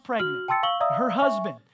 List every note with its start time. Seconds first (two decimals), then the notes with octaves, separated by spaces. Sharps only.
0.19 F#4 F6 F#7
0.48 G5 A5 C6 E6 A6 C#7
0.63 F5 C#6 E6 F#7 G7
0.80 D5 E5 F5 A#5 D#6 E6
1.21 E5 G#5 C#6